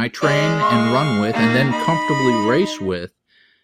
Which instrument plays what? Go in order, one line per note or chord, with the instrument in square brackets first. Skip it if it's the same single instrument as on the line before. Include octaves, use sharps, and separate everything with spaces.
[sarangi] G#3 [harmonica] C#4 D5
[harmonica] F5 C#6
[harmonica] D#3 [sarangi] A#3
[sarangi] D#4 [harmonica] B5